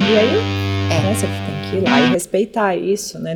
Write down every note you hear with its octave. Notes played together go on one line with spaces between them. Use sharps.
G2
B2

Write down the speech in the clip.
E aí eu. É. Né, você tem que ir lá e respeitar isso, né?